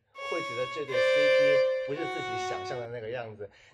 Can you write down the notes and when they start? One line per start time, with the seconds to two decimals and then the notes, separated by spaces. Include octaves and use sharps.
0.18 C#5
0.89 C5 D5
1.96 F#4